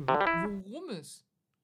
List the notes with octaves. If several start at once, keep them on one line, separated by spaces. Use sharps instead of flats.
C3
D3
G3
E4